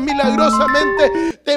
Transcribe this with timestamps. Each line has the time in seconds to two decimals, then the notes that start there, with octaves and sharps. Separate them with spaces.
0.09 G#5
0.23 A3
0.38 E6
0.53 C6
0.68 A6
0.81 G4
0.97 A#5
1.15 E4